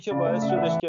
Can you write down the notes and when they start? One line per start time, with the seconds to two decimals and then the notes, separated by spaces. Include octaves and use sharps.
0.11 C#3 D5
0.26 A3
0.42 C#3 E5
0.50 F#5
0.57 E3 E5